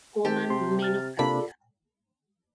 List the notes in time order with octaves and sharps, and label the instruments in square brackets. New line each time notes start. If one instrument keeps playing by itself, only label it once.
[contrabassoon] D#3 [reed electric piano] C4 A5 [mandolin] G4
[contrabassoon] C3 [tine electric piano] C6
[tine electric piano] F6 A6
[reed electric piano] C3 A#3 D4 [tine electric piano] F4 A4 D5 [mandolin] B5